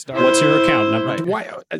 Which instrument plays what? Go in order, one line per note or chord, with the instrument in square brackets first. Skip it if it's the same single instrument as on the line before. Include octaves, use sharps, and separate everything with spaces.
[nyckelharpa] E4 C5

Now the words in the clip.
start What's your account number? Right. Why?